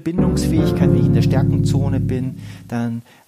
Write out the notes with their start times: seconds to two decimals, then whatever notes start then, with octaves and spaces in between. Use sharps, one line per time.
0.18 C#2 D3 F#3 B3
0.56 A1 D3 F3 D4
0.80 G#1 C#3 F3